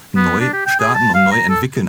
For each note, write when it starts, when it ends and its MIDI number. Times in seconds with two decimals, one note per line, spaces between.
0.16 0.37 59
0.40 0.51 62
0.53 0.64 67
0.66 0.77 79
0.80 0.90 68
0.95 1.10 81
1.15 1.27 77
1.32 1.47 82
1.50 1.60 69